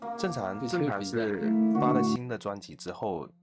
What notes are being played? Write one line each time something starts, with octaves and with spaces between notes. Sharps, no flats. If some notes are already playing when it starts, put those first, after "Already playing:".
A#3
A3 E4
D3 A#3 D4 F#4
A2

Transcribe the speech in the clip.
正常正常是发了新的专辑之后